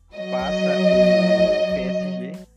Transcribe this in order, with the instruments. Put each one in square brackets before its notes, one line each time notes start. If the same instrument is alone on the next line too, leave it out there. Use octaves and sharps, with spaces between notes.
[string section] F#3 D#5